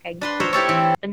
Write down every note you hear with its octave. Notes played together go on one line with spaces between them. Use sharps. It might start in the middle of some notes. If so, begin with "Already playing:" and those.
D4 B4 C6
A#4 C5 C#5 E5 B5
E4 G4 A4 C#5
E3 C4